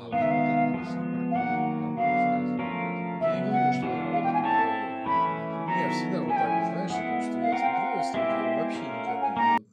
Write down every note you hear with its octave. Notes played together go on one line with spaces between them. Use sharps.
D#3 G#3 B3 F5
E5
F5
F3 G#3 B3
F5
D#3 F#3 A#3 F#5
D3 F#3 B3 F5
F3 A3 C#4 F4 A#4
C#3 F#3 B3 E5
F#5
E3 G#3 B3 D4 F4
F5
G5
G#5
C4 E4 A4 C#5 A5
E3 A3 C#4 E4 B5
D#3 F#3 B3 E4 A4 A#5
F3 A3 C#4 E4 G#5
G5
G#5
G#3 B3 E4 F#5
F5
C4 F4 A#4 F#5
G5
F#5
F#5
F5
G#3 B3 E4 G4 C5 E5
A3 C#4 F4 A#4
F#5
G#5
A#3 D#4 G4 A#5